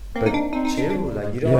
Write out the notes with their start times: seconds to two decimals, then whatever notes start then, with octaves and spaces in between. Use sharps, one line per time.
0.15 A#3 C4
0.26 D#4
0.34 D4
0.53 C4 D#4
0.65 D#4
0.77 D4
0.90 D4